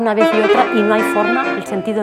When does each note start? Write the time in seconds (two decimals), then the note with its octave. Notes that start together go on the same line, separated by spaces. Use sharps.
0.21 E4
0.31 G2 F4
0.42 E4 G4
0.49 G#4
0.54 G3 A#3 C#4 E4 G4
0.66 F4
0.76 G2
0.99 G3 A#3 C#4
1.21 C3
1.43 E3 G3 A#3 C#4
1.65 C3 E4